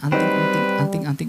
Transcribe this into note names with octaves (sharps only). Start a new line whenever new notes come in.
D#3 F#3 G3 C4 D#4 B4